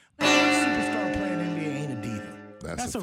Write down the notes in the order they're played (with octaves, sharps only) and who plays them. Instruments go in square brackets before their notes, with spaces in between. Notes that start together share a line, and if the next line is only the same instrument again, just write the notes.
[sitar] G#2 D4 F#4